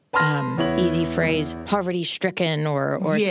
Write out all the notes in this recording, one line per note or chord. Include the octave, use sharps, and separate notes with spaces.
B4 A5 B5 C6 F6 A#6
E2 B3 E4 C#5 F#7